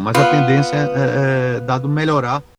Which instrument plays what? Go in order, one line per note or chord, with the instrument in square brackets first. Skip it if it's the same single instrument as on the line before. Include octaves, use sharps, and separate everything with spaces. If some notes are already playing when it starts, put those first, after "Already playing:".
[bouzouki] B3 [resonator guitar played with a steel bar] F4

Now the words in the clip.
Mas a tendência é, é dado melhorar